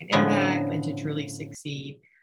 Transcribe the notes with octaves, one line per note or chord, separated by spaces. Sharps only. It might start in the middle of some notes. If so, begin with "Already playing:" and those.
A2 D3 F3 B3 C#4